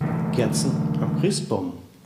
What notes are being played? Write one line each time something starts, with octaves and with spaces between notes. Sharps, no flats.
D3 E3 A3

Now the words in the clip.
Kerzen am Christbaum.